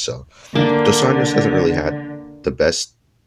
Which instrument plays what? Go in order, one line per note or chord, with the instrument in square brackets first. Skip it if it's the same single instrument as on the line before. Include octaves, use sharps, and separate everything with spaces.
[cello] D3 [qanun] A#3 D4 F5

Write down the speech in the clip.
So Dos Anjos hasn't really had the best